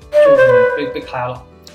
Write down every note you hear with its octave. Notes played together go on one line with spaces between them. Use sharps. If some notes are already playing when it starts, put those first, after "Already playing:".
D5
C#5
C5
B4